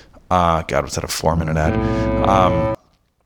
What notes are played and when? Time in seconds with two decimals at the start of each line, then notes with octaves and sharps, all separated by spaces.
1.24 G#1 D#2
1.66 B1 F2 A2